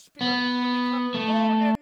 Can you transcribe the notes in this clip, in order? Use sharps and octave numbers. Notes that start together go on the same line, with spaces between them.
B3
A3